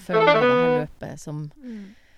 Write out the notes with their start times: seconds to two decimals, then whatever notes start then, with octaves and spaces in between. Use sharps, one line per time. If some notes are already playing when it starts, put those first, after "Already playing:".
0.14 A3
0.20 A4
0.27 D4
0.34 A3
0.41 B3